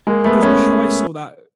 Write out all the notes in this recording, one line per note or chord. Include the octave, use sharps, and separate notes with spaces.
G#3 A#3
A3 B3
B3 C#4